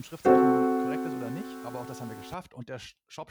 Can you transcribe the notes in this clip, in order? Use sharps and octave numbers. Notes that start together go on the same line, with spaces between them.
C4 F#4 A4 C5